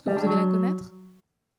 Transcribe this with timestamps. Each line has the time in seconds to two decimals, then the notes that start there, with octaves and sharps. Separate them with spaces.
0.07 G3
0.17 D4
0.27 F#3